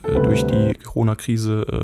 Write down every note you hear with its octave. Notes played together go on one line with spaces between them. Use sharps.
A4
D2 C3 G3 B4
C5